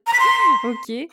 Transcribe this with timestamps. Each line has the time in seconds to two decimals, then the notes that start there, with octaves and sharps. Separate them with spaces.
0.07 A#5
0.13 B6
0.20 C6